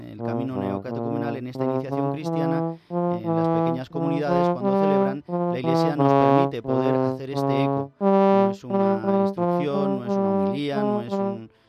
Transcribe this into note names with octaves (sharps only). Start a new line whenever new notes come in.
A#2
G2
A#2
C3
C#3
E3
F3
E3
E3
F3
G3
F3
E3
C#3
C3
C#3
G3
G3
G3
F3
G3
G3
G#3
G3